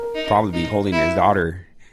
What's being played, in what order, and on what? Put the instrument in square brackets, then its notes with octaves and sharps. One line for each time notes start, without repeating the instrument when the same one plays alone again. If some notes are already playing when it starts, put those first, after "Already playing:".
Already playing: [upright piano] A#4
[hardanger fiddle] D#4
D#4
E4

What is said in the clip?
probably be holding his daughter,